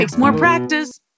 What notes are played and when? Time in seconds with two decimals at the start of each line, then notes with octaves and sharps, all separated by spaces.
0.12 E2
0.23 A2
0.33 D#3
0.44 B2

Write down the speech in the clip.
takes more practice.